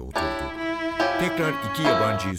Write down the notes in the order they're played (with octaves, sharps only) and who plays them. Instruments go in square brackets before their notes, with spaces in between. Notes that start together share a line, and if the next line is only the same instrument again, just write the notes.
[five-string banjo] D4 G4 C#5 [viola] E4
[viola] E4
[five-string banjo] F3 C#4 G4
[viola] C#4
[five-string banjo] F3 A#3 E4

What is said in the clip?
oturdu. Tekrar iki yabancıyı